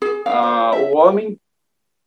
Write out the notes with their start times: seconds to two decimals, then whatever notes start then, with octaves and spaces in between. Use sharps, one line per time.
0.02 G#4
0.26 F5
0.43 C5
0.73 E5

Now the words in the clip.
Ah, o homem